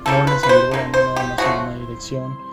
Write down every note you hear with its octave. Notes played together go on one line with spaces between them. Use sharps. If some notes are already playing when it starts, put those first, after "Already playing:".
D3 G3 A#3 A4
B4
B4
C5
D3 G3 A#3
C5
G4
C#3 F3 A3 F#4